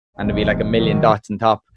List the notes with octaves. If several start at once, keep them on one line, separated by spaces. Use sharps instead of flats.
F1 B1 C3 G#3
A#2 D#3 F#3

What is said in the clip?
and there'd be like a million dots on top,